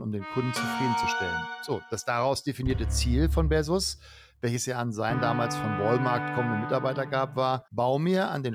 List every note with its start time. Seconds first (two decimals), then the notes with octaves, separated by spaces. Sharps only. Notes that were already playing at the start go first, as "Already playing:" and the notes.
0.20 D#4
0.56 A#3 F#5
2.66 C#2 G#2
5.10 D3 B3